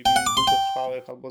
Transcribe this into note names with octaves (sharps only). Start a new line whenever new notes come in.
G5
F#5
D6
C6
G5